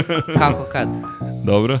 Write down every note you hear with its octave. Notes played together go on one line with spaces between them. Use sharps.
E6
E2
C#5
A#1
D#6
B1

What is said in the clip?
Kako kad? Dobro.